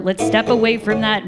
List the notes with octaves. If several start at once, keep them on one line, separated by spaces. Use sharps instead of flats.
B3 E4 F4 A4
G#3 C4 A4
D3 C#4